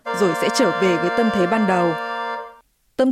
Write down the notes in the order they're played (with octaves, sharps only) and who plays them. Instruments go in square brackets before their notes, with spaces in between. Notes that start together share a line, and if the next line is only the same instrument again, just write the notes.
[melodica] A#3 C5 D5 F5